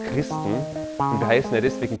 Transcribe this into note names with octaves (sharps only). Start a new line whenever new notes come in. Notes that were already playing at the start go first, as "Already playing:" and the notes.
Already playing: A3
C4
D#3
D#4
D#4
C#3
G#3
G#3
C4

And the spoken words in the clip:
Christen. Und wir heißen ja deswegen